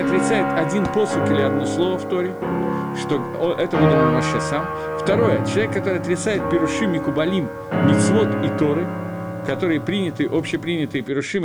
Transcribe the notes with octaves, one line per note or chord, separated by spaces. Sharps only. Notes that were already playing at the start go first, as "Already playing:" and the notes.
Already playing: C#2 C#3 A#3 C#4
G#1 G#2 D#3 G#3 C#4
C#2 C#3 F3
D#2 D#3 A#3 D#4
A#1 G#2 F3 C#4
D#2 D#3 C#4
A#1 G#2 G#3 C#4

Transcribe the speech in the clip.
отрицает один посук или одно слово в Торе– что это выдумал Маше сам. Второе, человек, который отрицает Пирушим, Микубалим, Мицвод и Торы, которые приняты, общепринятые Пирушим,